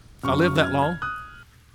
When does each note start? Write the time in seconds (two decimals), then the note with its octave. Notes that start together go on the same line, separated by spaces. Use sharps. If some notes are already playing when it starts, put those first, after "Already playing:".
0.23 F#1 F#2 C#3 F#3 C#6 F6
0.43 C#6 F6
0.63 F6 G#6
0.82 F6 G#6
1.02 D#6 F#6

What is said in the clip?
if I live that long.